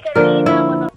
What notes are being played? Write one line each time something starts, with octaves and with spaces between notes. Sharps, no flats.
D3 F3 A#3 A#4
E4